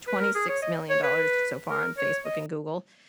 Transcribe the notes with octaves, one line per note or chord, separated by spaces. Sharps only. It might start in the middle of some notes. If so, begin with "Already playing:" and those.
B4
A#4
G#4
C#5
D#5
C#5
B4
A#4
C#5
D#5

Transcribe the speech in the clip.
26 million dollars so far on Facebook and Google.